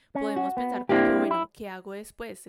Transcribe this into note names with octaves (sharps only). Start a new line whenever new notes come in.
C#4
F#4
B3
A#3 C4 D4 E4 G4
E4